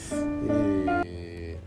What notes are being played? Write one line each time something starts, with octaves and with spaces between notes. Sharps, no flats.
D4
D4
F4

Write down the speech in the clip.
えー、